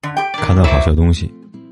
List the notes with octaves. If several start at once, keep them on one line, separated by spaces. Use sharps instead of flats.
D3
G4 G5
D#3 D5
F#3 E4 C5 D5 E5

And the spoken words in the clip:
看到好笑东西，